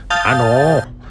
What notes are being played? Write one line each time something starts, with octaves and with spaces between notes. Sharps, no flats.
F5 A5 D#6 G6 A6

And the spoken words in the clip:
Ah, no,